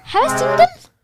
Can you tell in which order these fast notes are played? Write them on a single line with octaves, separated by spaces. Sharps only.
C4 G#3 C3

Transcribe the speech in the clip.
Have I seen them?